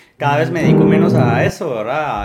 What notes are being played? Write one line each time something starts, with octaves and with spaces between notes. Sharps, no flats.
C3
B2 D#3 E3 G3 A3 A#3
G#2 B2 D#3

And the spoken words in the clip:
cada vez me dedico menos a eso, ¿verdad?